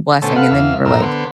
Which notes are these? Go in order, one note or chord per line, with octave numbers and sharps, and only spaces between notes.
B2 D3 A3 C#4 C5 A5
A4 B4 F5 F#5
E2 E5 F5
F2 A2 A#4 E6
D3 B3 C5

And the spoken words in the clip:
blessing. And then you were like,